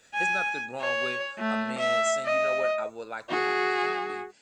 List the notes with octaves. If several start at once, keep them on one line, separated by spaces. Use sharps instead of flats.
G#5
C#5
A3
E5
D#5
F#4 G#4